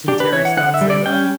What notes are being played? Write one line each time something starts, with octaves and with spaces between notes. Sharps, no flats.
D4 G4
B4
E3 C#5
F#5
D3 F#5
E5
G3
D5
C#4 G5